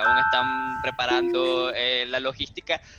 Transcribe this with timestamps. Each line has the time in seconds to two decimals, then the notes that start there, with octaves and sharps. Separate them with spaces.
0.02 A5 E6 F#6 G6
1.11 F4